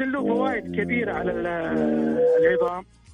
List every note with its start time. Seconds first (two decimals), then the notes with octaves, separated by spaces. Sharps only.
0.18 G#1
0.62 F2
1.00 A#1
1.66 D#2
2.16 B4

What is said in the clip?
إنه فوائد كبيرة على ال- العظام.